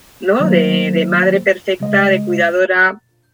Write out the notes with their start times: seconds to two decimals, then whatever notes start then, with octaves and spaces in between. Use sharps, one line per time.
0.40 D#3 F#3 A3 A#3 C5
1.80 C#3 G#3 D#5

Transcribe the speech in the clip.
¿no? de, de madre perfecta, de cuidadora,